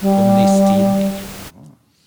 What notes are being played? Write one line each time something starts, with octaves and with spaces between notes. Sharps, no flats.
G3